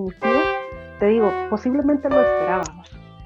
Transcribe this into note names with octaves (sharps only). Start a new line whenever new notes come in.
G4 C5
F#4
F#4 D5